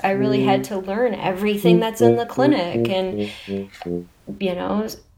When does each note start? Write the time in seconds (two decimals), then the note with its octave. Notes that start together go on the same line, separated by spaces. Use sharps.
0.15 C3
1.64 F3
2.00 A#2
2.37 C3
2.74 A#2
3.12 G#2
3.48 G2
3.85 F2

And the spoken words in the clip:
I really had to learn everything that's in the clinic and, you know,